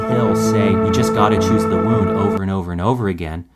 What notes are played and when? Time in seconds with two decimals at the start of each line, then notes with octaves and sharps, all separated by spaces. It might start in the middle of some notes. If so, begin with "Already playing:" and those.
Already playing: A3 A4
0.09 E3
0.27 A2
0.46 A2
0.63 F#2
0.83 F#2
1.01 E3
1.18 E3
1.37 F#2 A3 A4
1.55 E3
1.74 E3
1.92 F#2
2.10 E3